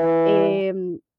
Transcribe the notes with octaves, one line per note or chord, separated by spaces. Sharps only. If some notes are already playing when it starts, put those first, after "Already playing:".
Already playing: E3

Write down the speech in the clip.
Em,